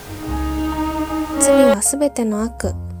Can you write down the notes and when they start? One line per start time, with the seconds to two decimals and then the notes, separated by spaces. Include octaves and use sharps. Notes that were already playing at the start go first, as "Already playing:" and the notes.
0.10 D#4
1.35 C#4